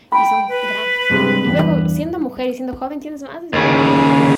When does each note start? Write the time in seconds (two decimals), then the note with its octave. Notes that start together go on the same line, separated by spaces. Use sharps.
0.12 G5 B5
0.49 B4
1.10 G2 C3 G#3
1.46 E2 G2
3.53 D#2 C#3